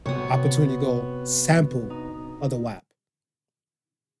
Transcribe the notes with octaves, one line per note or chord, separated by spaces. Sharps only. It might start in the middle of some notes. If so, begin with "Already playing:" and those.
C3 B3 F#4 C#5
D#4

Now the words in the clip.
opportunity to go sample of the WAP?